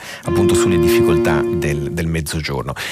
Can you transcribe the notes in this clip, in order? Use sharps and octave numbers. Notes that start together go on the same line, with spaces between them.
A#2 F4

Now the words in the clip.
appunto sulle difficoltà del, del mezzogiorno.